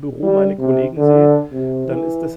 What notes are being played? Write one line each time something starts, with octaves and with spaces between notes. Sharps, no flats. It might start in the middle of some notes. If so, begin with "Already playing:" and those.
G3
C3
D3
C3
E3